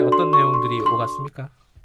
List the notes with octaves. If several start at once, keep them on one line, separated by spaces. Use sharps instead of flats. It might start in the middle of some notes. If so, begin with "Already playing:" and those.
Already playing: D4 F#4 A4 D5
C6
C#6
C6
C6